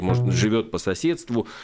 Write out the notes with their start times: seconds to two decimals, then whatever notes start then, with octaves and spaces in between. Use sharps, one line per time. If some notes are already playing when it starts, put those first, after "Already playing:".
0.09 B2